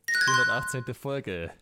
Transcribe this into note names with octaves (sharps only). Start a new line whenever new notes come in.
A#6
F#6
G#6
C6
F#6